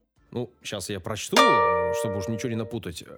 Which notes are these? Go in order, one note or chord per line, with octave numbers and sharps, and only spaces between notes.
A#4 D5 D6